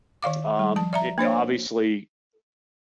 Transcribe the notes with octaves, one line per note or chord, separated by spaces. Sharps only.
D#3 D5 F5 D6
G3
F3 A5
D5 E5 A#5
A#3 D4 C5 C#5